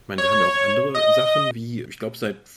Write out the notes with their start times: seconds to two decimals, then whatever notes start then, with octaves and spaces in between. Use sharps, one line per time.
0.18 C#5
0.95 D#5